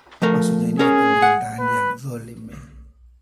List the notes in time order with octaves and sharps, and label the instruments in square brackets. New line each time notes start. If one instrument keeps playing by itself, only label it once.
[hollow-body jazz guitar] F3 A3 A#4
[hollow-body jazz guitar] C#4 A#4 C#5 [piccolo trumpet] G#4
[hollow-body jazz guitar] F#5
[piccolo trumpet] B4